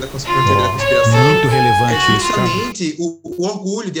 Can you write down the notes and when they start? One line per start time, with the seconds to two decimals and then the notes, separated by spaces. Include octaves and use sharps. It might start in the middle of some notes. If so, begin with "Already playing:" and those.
0.25 F4
0.78 C#5
1.12 A4
1.51 G#5
1.91 F#4
2.20 F4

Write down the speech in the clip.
da, na teoria oh, da conspiração muito relevante é justamente isso, o, o, orgulho de